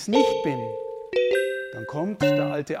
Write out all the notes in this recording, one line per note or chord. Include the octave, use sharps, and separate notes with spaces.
A4 A#4 C5 A5
F#4 B4
G4 C5 G6
D3 D4 C#5 E7